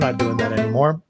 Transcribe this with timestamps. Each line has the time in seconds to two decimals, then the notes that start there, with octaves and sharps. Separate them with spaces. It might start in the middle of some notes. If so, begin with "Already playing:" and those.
0.01 C4
0.19 C4
0.39 A#3
0.57 A3